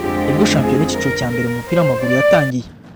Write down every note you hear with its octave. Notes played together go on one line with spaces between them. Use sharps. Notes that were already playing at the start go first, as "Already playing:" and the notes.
Already playing: F2 D3 F3 G#3 C4 G4
G#4
A#4
A#4
C5
D5